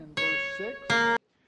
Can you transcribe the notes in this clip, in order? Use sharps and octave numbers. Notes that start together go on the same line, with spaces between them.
C#5
A#3